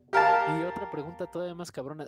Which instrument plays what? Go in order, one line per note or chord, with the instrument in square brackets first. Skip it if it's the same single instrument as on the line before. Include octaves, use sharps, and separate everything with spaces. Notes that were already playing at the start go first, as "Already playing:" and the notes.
[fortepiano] G4 A#4 F5 A5